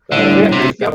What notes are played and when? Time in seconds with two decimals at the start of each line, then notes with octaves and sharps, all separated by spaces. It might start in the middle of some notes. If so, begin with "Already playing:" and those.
0.12 A2 D3 G3 D4
0.52 C3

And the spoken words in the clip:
No, no, Oiga, no, Cristian.